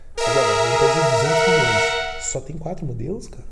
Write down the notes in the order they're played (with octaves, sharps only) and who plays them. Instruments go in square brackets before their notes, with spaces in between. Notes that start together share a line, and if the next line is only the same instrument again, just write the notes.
[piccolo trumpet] G#4 [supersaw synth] A#4 E5
[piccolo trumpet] F#5